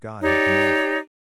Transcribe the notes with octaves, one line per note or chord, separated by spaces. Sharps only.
D#4 G4 C#5 D5